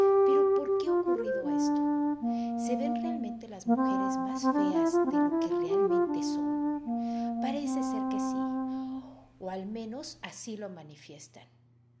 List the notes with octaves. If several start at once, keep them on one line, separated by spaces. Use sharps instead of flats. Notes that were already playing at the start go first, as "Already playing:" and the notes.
Already playing: G4
G4
F4
F4
A#4
C5
D4
A#3
A#3
C4
C4
D4
E4
F4
C4
D4
E4
F4
G4
F4
D4
A#3
C4